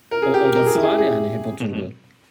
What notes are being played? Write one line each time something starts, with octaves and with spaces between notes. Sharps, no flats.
A#4
G#4
G4
A#4
A#4
G#4
E4
G#4
G4
G#4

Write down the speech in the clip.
o odası evet. var ya hani hep oturdu.